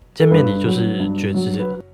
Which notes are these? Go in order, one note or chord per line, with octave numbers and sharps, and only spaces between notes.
A4
G2 B4
F#3
G2
F#3
B4